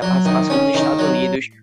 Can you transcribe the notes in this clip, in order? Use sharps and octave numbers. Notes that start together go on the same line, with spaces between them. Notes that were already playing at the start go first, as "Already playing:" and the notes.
F#3
D#3
C#4
D#3
F#3